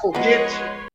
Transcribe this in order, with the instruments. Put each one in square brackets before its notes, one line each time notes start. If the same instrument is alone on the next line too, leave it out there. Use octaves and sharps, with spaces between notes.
[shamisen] F3 B3 [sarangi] G#3 [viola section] B4 C#5 C6 [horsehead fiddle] D#5 F#5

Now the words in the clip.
foguete.